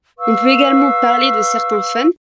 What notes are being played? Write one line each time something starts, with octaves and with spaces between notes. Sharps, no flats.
B4 F5 C#6 E6